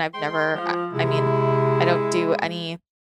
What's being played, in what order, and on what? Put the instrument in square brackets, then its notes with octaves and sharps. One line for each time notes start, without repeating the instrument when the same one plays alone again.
[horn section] G#3 G5 C6
F3
[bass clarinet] C3 [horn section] G#3 E4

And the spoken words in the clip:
I've never, I mean, I don't do any